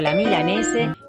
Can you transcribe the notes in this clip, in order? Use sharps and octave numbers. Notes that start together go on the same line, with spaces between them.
D5
B3 D#4 F#4 B4 C#5 F#5
D#4 F4
D#3 C4